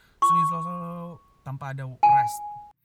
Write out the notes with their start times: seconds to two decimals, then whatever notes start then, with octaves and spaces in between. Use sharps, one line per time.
0.22 C#6
2.03 G#5